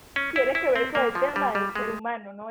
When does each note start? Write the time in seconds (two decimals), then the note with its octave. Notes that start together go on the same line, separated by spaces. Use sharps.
0.16 C#4
0.36 E4
0.55 E4
0.76 C4
0.95 A#3
1.15 F3
1.36 G3
1.55 G3
1.75 G#3